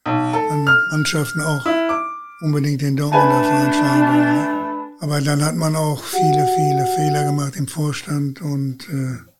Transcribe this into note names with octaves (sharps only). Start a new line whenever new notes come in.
B1
A4
F6
E4
D6
A3 D4 B4 G#5 A5
F#4 G4 F#5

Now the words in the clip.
Mannschaften auch unbedingt den Dortmunder Verein schlagen wollen. Ne? Aber dann hat man auch viele, viele Fehler gemacht im Vorstand und äh,